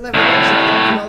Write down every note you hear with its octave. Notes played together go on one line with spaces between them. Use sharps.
C2 A2